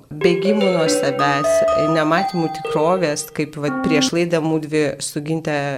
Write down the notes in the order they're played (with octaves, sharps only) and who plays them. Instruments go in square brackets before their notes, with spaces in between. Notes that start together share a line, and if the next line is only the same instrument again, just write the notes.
[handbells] G4
C#5
B4
D4
D#6
E5
D#6
G5
A#4
C4